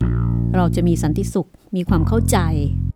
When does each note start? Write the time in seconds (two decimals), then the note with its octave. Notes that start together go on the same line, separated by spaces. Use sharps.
0.01 A#1
1.89 F1